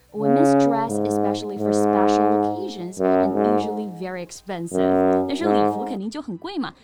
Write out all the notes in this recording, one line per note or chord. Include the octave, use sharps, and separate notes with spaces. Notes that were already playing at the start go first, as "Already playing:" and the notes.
C#3
G#2
G#2
F#2
G#2
F#2
G#2